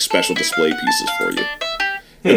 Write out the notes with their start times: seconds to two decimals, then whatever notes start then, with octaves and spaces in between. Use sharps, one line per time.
0.10 A4
0.36 E4
0.52 F5
0.71 F#5
0.87 A5
1.07 F5
1.37 D4
1.61 E5
1.80 G4